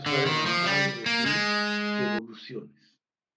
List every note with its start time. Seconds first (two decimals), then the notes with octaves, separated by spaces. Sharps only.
0.06 D3
0.26 D#3
0.46 F3
0.66 G3
1.06 A#3
1.26 G#3